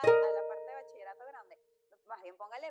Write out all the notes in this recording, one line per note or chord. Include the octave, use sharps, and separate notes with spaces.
A#4 D#5